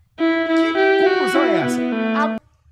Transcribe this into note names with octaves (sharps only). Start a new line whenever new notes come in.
E4
E4
G4
F#4
E4
B3
A3